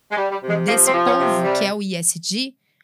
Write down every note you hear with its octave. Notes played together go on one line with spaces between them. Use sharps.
G#3
G3
G3
C3
G#3
F3 A#3
C4
F3
C#4
C3
G3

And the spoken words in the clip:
desse povo que é o ISD